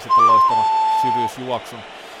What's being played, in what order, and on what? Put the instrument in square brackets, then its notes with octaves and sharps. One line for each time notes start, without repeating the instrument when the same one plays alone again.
[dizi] C6
D6
C6
A5